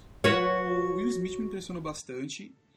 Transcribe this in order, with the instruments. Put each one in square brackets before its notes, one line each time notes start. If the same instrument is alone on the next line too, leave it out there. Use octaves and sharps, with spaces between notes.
[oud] F#4 B4 C#5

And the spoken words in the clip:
O Will Smith me impressionou bastante,